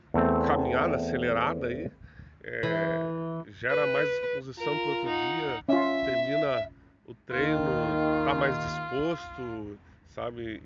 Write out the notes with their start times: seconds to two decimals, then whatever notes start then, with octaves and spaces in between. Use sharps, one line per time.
0.14 E2 A3 C4
2.63 E3
3.70 B4
4.58 F4 A#4
5.08 D#4 F#5
5.69 C#4 F4 E5
7.31 D#2 D#3 F4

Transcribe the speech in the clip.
caminhada acelerada aí é, gera mais disposição para outro dia, termina o treino, tá mais disposto, sabe?